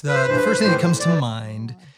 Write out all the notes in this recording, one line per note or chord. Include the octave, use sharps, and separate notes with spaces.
B4
C5
B4
G2 E3 C5
B4
C5
B4
A2 E3 C5
E3 D5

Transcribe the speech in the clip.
The the first thing that comes to mind